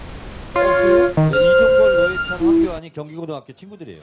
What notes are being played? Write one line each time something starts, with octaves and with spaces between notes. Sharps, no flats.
F4 C#5
D#3
C5 F6
E4